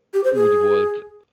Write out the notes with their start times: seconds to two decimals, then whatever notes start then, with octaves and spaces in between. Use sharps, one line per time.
0.14 G4
0.24 C5
0.34 G#4